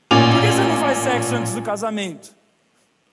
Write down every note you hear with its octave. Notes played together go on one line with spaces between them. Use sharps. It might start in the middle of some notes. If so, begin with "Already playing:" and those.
A1 A#2 C#4 D6 F7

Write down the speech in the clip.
Por que você não faz sexo antes do casamento?